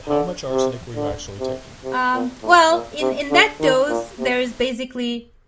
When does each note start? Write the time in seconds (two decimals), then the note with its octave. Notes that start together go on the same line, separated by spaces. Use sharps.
0.08 D3
0.52 C3
0.96 D3
1.40 C3
1.84 C3
2.14 A#2
2.43 A2
2.72 A#2
3.01 C3
3.31 D3
3.61 D#3
3.89 A#2
4.19 C3